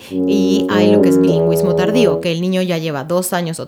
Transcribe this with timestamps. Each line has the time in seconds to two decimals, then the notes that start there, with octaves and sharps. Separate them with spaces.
0.12 F#2
0.70 G#2
0.99 F#2
1.29 E2
1.86 E2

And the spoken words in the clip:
Y hay lo que es bilingüismo tardío, que el niño ya lleva dos años o